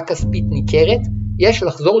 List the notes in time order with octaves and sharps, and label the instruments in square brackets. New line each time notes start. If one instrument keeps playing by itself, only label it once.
[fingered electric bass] E1 G#2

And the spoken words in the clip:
כספית ניכרת, יש לחזור